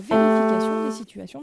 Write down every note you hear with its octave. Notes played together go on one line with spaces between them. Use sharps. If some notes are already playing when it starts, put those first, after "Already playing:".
A3 G4